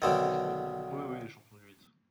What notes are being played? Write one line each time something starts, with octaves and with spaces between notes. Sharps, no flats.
B1 D3 D#3